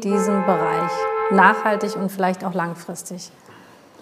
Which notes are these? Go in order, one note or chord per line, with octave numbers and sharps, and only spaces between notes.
A4 C5 G#5 E6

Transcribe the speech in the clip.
diesem Bereich nachhaltig und vielleicht auch langfristig?